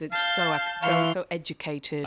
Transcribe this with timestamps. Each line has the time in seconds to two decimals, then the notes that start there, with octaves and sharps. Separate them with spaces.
0.12 F5 A5 G6
0.82 E3 C#5 F5 C6 F7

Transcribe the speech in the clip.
It's so so so educated.